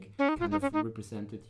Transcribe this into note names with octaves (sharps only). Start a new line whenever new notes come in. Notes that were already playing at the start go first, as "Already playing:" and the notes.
C#4
D#4
F4
D#4
C#4
D#4